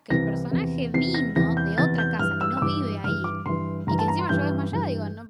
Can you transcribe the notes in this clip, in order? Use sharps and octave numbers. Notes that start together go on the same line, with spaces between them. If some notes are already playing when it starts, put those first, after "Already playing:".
C2 C3 E3 A#6
E2 C3 E3
E2 C3 E3 C7
A#6
E2 C3 E3 A#6
G6
E2 C3 E3 A6
G6
G2 E3 F6
E6
E6
G2 E3 D6
G2 E3 F6
D6
G2 E3 C6
G2 E3 A#5
A5
A#5
C6
G2 E3 G6
G2 E3